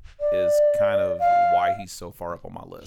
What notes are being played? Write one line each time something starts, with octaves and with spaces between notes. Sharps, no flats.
D5
F5